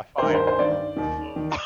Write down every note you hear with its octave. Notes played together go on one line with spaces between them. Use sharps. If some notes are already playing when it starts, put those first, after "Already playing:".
C5
G2 D#3 A#4
C5
C5
G2 D#3 D5
D#2 D#3
D#3